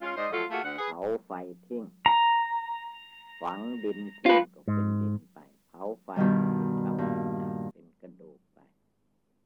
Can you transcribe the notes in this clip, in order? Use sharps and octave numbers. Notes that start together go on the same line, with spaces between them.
G#3 C#4 F4
G#2 C5 D5 D#5
F3 F#3 A3 F4 A4
A3 A#3 F4 F#4 G#4
D2 D3 F#5
G#4 B4
A#5
F4 B4
G#2
G2 B2 D#3 G3
G2 A#2